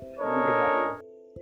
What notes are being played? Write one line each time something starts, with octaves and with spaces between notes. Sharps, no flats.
C#4 D4 A4 A#4 C#5 D#5